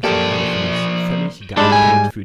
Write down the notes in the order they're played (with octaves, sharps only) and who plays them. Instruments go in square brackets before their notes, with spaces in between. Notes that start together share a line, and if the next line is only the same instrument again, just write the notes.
[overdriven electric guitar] F3 D5 [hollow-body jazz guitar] A#3 G4 A4
[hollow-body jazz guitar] G#2 G3 G#3 [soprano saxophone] D4 [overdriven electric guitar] A4 B5
[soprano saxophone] G#5